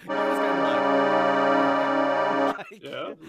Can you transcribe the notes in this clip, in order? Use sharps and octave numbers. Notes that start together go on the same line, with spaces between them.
C#3 G3 C#4 D#4 D5